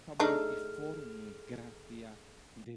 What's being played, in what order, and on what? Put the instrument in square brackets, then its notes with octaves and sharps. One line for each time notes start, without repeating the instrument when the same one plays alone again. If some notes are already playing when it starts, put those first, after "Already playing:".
[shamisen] A3 D4 D#4 [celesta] G#4 A4 F6